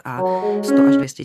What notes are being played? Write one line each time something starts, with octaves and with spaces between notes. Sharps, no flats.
F#3
G#3
C#4